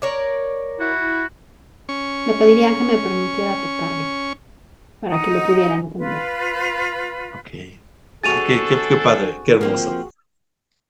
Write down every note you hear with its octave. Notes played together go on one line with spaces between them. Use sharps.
A#4 C#5 D5
E4 F#4
C#4 C#6
D#4 F#5
F4 B4
C4 D4 F#4 G#4 A4 A6 D#7 F7
F3 A#3 C4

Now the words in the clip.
Le pediría que me permitiera tocarlo para que lo pudiera entender. Ok. Ah, qué, qué, qué padre, qué hermoso.